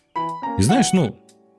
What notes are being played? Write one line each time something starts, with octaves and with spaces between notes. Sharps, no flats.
E3 B5
A#3 C#4 A#5
E3 F#5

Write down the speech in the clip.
И знаешь, ну,